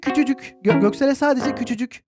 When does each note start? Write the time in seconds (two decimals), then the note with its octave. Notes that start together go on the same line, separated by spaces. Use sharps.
0.06 C4 F#4
0.70 E3 C#4 E4 A#4
1.40 G#1 D#2 C4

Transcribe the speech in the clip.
küçücük Gö- Göksel'e sadece küçücük